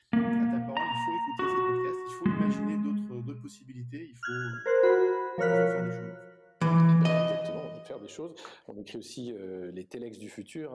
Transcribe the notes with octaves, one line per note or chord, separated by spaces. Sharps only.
A#3
A#5
F#4
G#3
F6 F#6 G#6
A#4 C5 F#6
F#4 B5
F3 A#4 C#5 F6 F#6 B6
E3
D#5